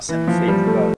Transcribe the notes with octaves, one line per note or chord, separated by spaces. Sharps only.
E3
F3
G3
A3